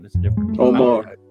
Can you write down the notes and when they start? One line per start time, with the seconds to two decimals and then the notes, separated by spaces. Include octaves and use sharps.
0.15 F2
0.26 A2
0.37 G#3
0.49 A3